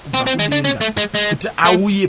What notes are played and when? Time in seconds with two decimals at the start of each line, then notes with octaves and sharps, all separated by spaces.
0.14 C4
0.27 C4
0.39 G#3
0.52 D4
0.65 C#4
0.81 A3
0.97 G#3
1.15 G#3
1.65 A3